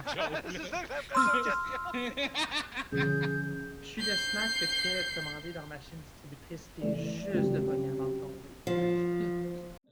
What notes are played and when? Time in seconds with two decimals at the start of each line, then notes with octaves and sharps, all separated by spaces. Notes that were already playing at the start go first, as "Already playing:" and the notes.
1.15 C6 E6 F6
2.92 B2 D3 F3 C#4 G#4 G6
4.00 G6 C7
6.81 E3 A3 D5
7.34 C#3 F#3 G3 C4 C#4 G4
8.67 F3